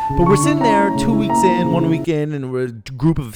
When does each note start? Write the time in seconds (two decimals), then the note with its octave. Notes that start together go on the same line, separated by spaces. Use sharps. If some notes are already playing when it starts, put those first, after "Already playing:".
Already playing: A5
0.09 C#3
0.26 D3 C#6
0.44 E4
0.61 C#4 A#5
0.79 A3
0.95 C#3
1.13 E4
1.30 A#3 A#5
1.46 F3
1.64 C#3
1.80 E4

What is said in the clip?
But we're sitting there two weeks in, one week in, and we're a group of